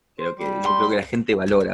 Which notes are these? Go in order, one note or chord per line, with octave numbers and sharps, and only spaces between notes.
C5
G3
C6